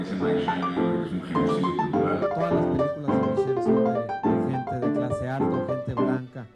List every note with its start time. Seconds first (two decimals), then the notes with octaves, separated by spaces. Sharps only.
0.20 F2 D3 A3
0.48 A5
0.62 D6
0.76 A2 F3 C4
1.35 F2 D3 A3 C4 C6
1.49 D6
1.64 C6
1.79 A5
1.93 G2 D3 G3 F5
2.22 D5
2.31 F5
2.40 D5
2.50 F2 C3 F3 D4
2.79 D5
3.08 G2 D3 A3 C4 C5
3.23 C5
3.37 G4
3.47 G4
3.57 F4
3.66 A2 A3 C4 G4
3.76 C5
3.86 F5
3.95 D5
4.09 G5
4.23 G2 F3 A3 C4 A5
4.53 G5
4.67 F5
4.82 D3 A3 D4 D5
4.96 D5
5.10 D5
5.40 G2 F3 C4 A4
5.53 C5
5.69 D5
5.97 C3 G3 D4 C6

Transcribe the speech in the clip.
dice Mike Shiner, es un genocidio cultural. Todas las películas de Michelle son de, de gente de clase alta o gente blanca.